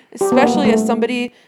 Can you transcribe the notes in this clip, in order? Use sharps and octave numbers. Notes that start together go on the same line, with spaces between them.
G4
B3
A#3
G3
A3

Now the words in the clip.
especially as somebody